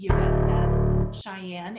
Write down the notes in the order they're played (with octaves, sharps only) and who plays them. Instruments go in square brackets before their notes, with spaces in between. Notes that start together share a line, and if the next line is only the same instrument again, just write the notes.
[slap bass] D1